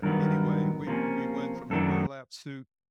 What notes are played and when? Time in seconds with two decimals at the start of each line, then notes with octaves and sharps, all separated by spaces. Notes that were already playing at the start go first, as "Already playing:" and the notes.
0.02 G2 D#3 F#3 B3 A#4
0.87 C3 F3 A#3 C#4
1.70 F#2 D#3 F#3 A3 D4 A4